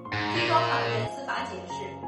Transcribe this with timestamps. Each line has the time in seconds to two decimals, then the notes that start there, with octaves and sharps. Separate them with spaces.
0.13 G#2
0.35 A#2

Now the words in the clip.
最高法院司法解释：